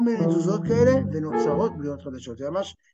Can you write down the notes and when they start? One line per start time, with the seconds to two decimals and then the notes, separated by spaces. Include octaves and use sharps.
0.16 E3 F#3
0.66 D2 G2
1.30 A#3 F4 G#4 A4 G#5
1.51 F2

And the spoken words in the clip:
מיני תזוזות כאלה, ונוצרות בריאות חדשות. זה ממש